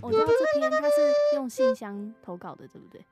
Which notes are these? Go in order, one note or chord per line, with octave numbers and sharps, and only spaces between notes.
A4
A#4
C5
D#5
D5
D#5
D#5
D5
C5